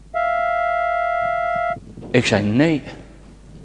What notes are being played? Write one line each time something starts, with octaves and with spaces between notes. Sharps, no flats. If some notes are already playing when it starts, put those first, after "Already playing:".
E5 F5